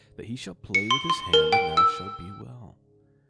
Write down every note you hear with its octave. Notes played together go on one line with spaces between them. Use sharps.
C#7
C6
C6
A#4
G5
E6